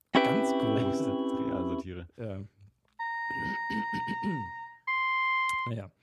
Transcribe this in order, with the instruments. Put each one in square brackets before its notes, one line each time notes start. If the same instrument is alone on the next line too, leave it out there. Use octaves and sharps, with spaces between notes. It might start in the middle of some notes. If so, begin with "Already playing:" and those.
[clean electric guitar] C4 C#4 E4 G4 B4 G5
[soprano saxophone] A#5
C6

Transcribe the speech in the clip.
ganz groß. Realsatire. ja. naja.